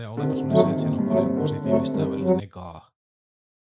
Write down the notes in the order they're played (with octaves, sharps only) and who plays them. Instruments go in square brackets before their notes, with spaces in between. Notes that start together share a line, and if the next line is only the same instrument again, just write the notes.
[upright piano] D3
[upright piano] C3 [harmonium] D#3
[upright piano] D3
[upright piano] D#3 [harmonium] F#3 A3
[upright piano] C3
[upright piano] A#2 [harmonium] D#3
[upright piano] G2
[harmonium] F#3 A3
[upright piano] C3
[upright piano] D3 [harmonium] D#3
[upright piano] C3 [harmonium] F#3 A3
[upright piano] G2 [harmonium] D#3
[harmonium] F#3